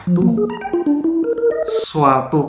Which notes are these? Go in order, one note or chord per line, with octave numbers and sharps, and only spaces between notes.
F3
A#3
G#4
A#5
G5
F4
D4
E4
A#4
A#4
D#5
A4